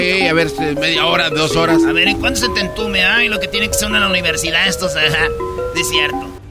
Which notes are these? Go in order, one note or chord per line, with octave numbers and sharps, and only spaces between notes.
G#4
C#4
G#4
C#4
C#5
F#4
C#5
A#4
G#4
E4
G#4
C#4
C#5
F#4
D#5
A#4
D#5
G#4
C#5
A#4
C#5
F#4
C#5
A#4
D#5
B4
C#5
A#4
A#4
F#4
B4
F#4
F#4
C#4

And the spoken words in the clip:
Sí, a ver, eh, media hora, dos Sí. horas. A ver, ¿en cuánto se te entume? Ay, lo que tiene que ser una la universidad, estos, ajá. Sí, es cierto.